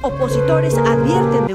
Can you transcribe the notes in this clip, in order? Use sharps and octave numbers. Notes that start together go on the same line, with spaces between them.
C#3 C#5
C5
C#3 A4 B4
C#3
A#3 G#4 A#4
A#2
A#4
A#3 G4 A4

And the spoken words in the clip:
Opositores advierten de